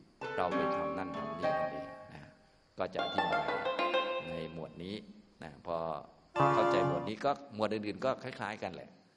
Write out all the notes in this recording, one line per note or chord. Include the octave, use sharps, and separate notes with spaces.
A4 B4 A5
G3 C4 C#4
A3 G#4
C#4 C5 D#5 G5
F5
A5
F5
B4
C5
F4
C5
C#3 F4 D5 A5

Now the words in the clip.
เราไปทำนั่นทำนี่นั่นเองนะก็จะอธิบายในหมวดนี้นะพอเข้าใจหมวดนี้ก็หมวดอื่นๆ ก็คล้าย ๆ กันแหละ